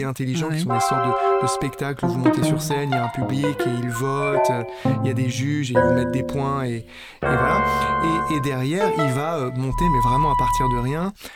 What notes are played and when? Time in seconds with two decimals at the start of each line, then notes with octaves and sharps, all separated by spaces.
0.68 G4 C#5 F5 G5 C6 E6
2.03 F3
2.26 D#4
2.42 D#3
2.70 A5
2.92 F5
3.04 A#5
3.22 G#2
3.44 B4
3.60 F4
3.91 C6 F#6
4.19 D#5 D7
4.32 F#4 C#5 D#5 E5 G5 A5
4.85 A2 C#3 C4
5.75 E2 B3 F4 C5 D5
7.23 C#2 A3 A#3 F#4 C5 C6
8.81 A4
8.99 E5
9.71 D#1 B5